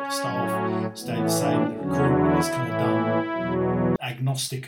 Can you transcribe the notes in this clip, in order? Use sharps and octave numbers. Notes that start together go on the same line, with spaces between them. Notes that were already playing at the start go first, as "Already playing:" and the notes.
Already playing: C#4
A2 F#3
A2 E3 B3
D4
E2 D3 F#3 C#4
E4
A2 E3
E2 B2 F#3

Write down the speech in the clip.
of the staff stay the same. Yeah. The recruitment is kind of done agnostic